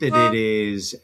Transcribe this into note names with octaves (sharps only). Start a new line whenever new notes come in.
D#4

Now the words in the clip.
that it is